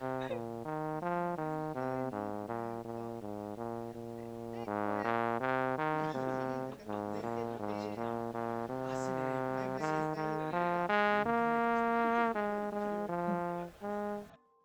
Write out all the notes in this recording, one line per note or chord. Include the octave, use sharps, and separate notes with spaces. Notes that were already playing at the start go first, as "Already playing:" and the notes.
Already playing: C3
A#2
D#3
F3
D#3
C3
G#2
A#2
A#2
G#2
A#2
A#2
G#2
A#2
C3
D#3
C3
G#2
A#2
G#2
A#2
A#2
C3
D#3
D#3
F3
G#3
A#3
G#3
G#3
F3
G#3